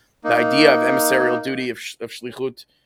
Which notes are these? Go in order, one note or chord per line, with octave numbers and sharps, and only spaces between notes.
A#3 D#4